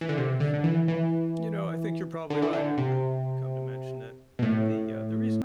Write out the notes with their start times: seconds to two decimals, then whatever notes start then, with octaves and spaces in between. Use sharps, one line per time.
0.01 E3
0.09 D3
0.18 C3
0.40 D3
0.54 D3
0.64 E3
0.88 E3
2.30 D3
2.42 E3
2.53 D3
2.78 C3
4.39 B2
4.42 A2